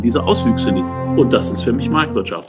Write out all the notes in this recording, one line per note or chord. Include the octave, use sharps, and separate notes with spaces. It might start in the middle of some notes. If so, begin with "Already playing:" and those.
Already playing: F2 C3
C4
A#3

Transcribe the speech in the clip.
diese Auswüchse nicht. Und das ist für mich Marktwirtschaft.